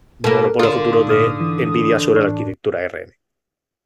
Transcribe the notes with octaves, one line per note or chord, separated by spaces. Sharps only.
B2 A#3 A4 A#4
D3 F4 D5 D#6
G#2 D#4
A#2 D#6 F6
E3
A2 D4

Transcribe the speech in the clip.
monopolio futuro de Nvidia sobre la arquitectura RM.